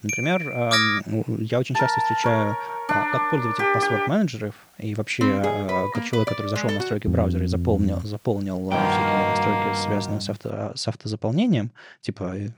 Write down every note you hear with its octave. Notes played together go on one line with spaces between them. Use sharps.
D7
D6 D#6 F6 G#6 A#6 D7
A#4 A5
A#4 C#5
D4
G4
G4
C4
G#4
B4
A#3
B4
D5
G#3
A4
F#4
F2
G2 B2 D#3 F3 A#3 G5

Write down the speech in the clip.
Например, я очень часто встречаю, а, как пользователь password-менеджеров и вообще а, как человек, который зашел в настройки браузера и заполнил, заполнил всякие настройки, связанные с, авто, с автозаполнением, типа